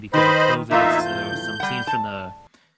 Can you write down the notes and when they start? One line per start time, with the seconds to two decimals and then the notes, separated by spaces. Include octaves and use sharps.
0.14 D#3 B4 C5 D#5 B5
0.71 E2 A2 A#3 D#4 F4 E5
1.06 G6
1.60 G3 F#5
1.87 A5